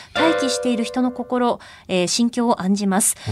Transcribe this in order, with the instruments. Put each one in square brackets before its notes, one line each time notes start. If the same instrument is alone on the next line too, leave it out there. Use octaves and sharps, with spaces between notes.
[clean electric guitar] B4 C5 D5 F5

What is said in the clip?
待機している人の心、えー、心境を案じます。